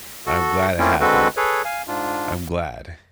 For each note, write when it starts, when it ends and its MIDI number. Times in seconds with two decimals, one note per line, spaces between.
0.27 0.67 66
0.27 0.67 69
0.79 0.96 57
0.79 0.96 58
0.79 0.96 60
0.79 0.96 61
0.79 0.96 64
0.79 0.96 65
1.00 1.28 50
1.00 1.28 56
1.00 1.28 60
1.00 1.28 66
1.00 1.28 69
1.00 1.28 71
1.37 1.62 68
1.37 1.62 69
1.37 1.62 71
1.37 1.62 73
1.65 1.82 77
1.65 1.82 80
1.88 2.33 44
1.88 2.33 62
1.88 2.33 65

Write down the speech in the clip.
and I'm glad it happened. I'm glad,